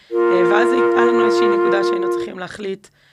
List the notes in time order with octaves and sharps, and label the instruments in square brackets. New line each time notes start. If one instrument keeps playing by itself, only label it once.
[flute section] F4 A#4